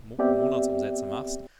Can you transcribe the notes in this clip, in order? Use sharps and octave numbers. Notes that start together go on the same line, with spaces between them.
B3 C4 G4 D5 E5 G5